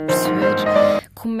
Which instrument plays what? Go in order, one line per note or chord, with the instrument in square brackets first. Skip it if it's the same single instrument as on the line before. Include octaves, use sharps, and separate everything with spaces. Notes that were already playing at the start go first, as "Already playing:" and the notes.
Already playing: [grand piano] D#3
[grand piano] A#1 [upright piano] C5
[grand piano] G#2
[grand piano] G#2 [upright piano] C5
[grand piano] G#3
[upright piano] D#5
[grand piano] G#3 [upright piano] D5